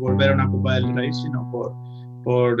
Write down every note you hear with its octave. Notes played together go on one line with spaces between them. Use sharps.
G2
B2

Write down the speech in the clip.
volver a una Copa del Rey, sino por, por